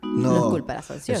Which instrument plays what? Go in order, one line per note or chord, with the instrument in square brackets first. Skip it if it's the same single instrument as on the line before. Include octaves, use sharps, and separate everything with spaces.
[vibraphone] G#3 B3 D#4 F#4